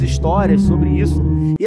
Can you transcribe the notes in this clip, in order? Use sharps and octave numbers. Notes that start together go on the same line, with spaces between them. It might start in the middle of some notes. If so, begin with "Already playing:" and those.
Already playing: C#2 C3
F3
F#3
F#3
G3
D#2 D3 F#3
E3
D#3
D3
D#3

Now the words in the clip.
histórias sobre isso, e